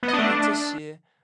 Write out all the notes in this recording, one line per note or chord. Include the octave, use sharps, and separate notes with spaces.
B3
D#5
D4
A3
D4